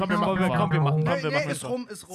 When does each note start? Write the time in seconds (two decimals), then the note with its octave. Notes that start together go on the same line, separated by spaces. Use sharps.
0.10 G#3
0.36 F#3
0.54 E3
0.71 D#3
0.81 C#3
0.91 D#3